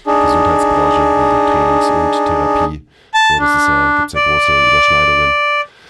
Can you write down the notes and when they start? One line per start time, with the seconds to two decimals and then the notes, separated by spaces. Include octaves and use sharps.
0.07 D4 D#4 G#4
3.14 A5
3.39 D4
4.15 D5